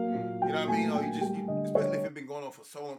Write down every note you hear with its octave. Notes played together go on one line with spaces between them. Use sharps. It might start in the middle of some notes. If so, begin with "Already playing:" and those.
Already playing: F#3 A#3 F5
A#2
F#3 G5
A3 G#5
A3 G5
G3 G5
D3 D#5
D3 C#5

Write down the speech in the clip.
Mm. You know what I mean? Or you just, you, especially if it's been going on for so long.